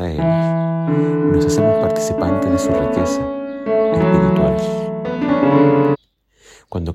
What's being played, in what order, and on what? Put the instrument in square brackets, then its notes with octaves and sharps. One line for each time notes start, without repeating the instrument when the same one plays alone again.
[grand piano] E3
D3
D3
A3
D4
C#4
C#4
A3
B3
C#4
A3
E3
F#3
A3
B3
D4
C#4
C#3
D3